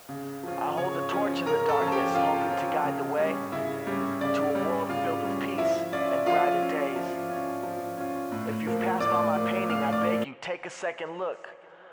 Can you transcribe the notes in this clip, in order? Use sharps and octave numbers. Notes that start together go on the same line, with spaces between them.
C#3
F3 C#4 F4
C#3 C#5 C#6
F3 C#4 F4
C#3 A#4 A#5
A4 A5
F3 C#4 F4
A5
G4 G5
C#3 F4 F5
F3 C#4 F4
C#3
G3 C#4
C#3 E4 E5
G3 C#4
C#3 D5
G3 C#4
C#3 F4 F5
G3 C#4
F3 E4 E5
C#4 F4 D5
F3 F4 F5
C#4 F4
F3
C#4 F4
F3
C#4 F4
A2
F3 A#3
A2 D5 D6
F3 A#3
A2 F5 F6
D5 D6
F3 A#3